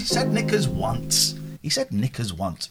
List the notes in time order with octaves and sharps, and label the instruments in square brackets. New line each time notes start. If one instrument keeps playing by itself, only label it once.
[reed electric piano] D#3 G#3 C4 F4 F#4 C5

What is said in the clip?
He said knickers once. He said knickers once.